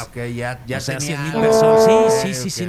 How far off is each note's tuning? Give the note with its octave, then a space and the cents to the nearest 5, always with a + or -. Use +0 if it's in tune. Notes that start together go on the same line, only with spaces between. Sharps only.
A3 +15